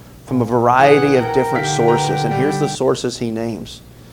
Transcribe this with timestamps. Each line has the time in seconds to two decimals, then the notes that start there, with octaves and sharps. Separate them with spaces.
0.27 A#2
0.80 E3 G#4 F#5
1.19 A#4 F#5 G5
1.55 D3 D#4 G4 A#4 F5 B6
1.88 B4 A#5
2.31 G3